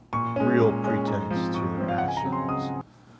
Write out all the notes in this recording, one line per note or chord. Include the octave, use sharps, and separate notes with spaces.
A#2 C#6
G#3 C#4
A#2
G#3 C#4
G#2
F3 C4
G#2 C#6
F3 C4
F5
C#2 F#5
G#5
A#5
C#3 F#3 C4
C6
C#2 D#6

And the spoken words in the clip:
real pretense to their actions.